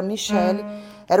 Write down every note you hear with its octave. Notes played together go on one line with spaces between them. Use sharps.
G#3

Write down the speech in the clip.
Michele. Era